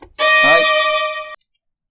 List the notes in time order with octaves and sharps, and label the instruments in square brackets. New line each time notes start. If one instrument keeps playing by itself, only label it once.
[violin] D#5 D6